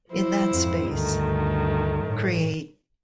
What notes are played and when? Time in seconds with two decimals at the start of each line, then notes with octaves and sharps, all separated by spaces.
0.12 F3 E4 C5
0.52 F2 G#2
0.90 D2 G2 D#3 A3
2.05 A2